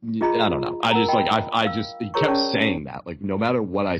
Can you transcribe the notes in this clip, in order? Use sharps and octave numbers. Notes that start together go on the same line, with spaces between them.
F4 G#4 D#5 A#5 B5
A#4 F#5 G#5 A#5
D#5 G5 B5
F5 E6
F#4 G#4 A#4 C#5 A#5 C#6
C#4 C#5 D5 A5 C#6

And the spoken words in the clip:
I don't know. I just like I I just he kept saying that like no matter what I